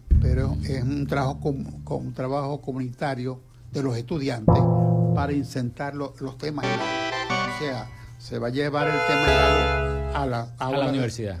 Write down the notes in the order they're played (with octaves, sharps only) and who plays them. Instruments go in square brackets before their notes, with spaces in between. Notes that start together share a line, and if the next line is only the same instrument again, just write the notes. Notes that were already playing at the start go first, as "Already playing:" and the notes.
[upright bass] D2 A2
[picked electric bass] F2 A#2 E3
[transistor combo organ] G3 C#4 G4 A4
E4 G4 B4
G4 C5 A5
B2 G3 C#5 D5 F#5 C#6
B5
[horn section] A4 B4 F5
[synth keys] C#2 G#4 E5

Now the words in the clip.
pero es un trabajo, con, un trabajo comunitario de los estudiantes para incentar los temas del lago. O sea, se va a llevar el tema del lago a la, a la universidad.